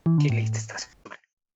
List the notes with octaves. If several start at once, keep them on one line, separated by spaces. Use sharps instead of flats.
E3
D3
A2